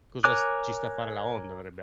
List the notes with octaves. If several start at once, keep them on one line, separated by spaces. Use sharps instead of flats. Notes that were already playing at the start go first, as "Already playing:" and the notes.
A#4 C#5 G#5 D6 F#6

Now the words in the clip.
cosa ci sta a fare la Honda, avrebbe